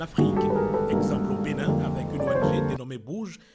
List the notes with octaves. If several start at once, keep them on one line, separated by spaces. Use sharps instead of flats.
G#1 G2 D#3 G3 A#3 F#4 G#4
G4 A4
B4
G#4 A#4
A4 B4
G#1 G2 D#3 G3 A#3
F2 D3 G3 A#3
D5
C#5
C5
F2 D3 G3 A#3 A4 B4